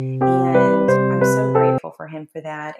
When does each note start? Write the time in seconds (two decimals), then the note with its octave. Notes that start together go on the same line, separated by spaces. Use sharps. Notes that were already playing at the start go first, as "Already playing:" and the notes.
Already playing: C3
0.21 C4 G4
0.54 G3 B4
0.88 C3 C5
1.21 C3 B4
1.55 C4 A4